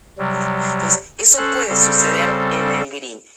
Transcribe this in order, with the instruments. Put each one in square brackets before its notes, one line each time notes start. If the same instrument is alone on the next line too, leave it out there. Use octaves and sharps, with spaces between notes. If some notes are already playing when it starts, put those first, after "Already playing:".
[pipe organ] C3 F#3 G3
C#4 A4 C5 F#6
C#3 G3 C4 A4 C5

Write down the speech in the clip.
Entonces, eso puede suceder en el green.